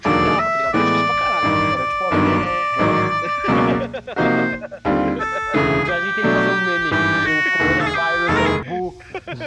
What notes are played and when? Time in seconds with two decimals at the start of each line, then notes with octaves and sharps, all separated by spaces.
0.05 E1 D#2 D3 F#3 A#3 D5
0.39 E5
0.73 A2 E3 G#3 B3 D5
1.42 A1 G2 D#3
1.76 D5
2.11 G1 G2 D#3 F#3 B3
2.45 D5
2.79 A1 G#2 D#3 F#3
3.48 C#2 B2 F#3 A#3 C#4
4.16 C3 F3 A#3 D#4 F#4 C5
4.85 D#2 D3 G3 C4 F4
5.19 A4
5.54 E1 D2 C#3 E3 A3 G#4
5.84 G#4
5.88 G4
6.22 B2 F#3 A3 D4
6.91 G#1 G2 E3 G4
7.26 F#4
7.60 E1 D#2 D3
7.80 A4
7.86 G#4
7.94 G4
8.28 F1 D#2 D#3 G#3 A4
8.36 A#4
8.46 G#4